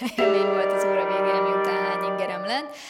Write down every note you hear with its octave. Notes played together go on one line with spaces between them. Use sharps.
D#3 G3 G4 G#4 D5 E5